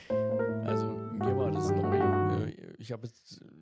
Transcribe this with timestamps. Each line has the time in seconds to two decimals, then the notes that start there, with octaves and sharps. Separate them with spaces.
0.10 A2 C5
0.29 A#3 C5
0.39 A#4
0.49 A2
0.68 G3 A4
0.87 A2
1.06 A#3
1.21 F#4
1.26 G2 G4
1.40 D#3 G4
1.55 F#4
1.65 G2 G4
1.83 A3 F#4
1.92 G4
2.00 G2 F#4
2.13 F#4
2.22 D#3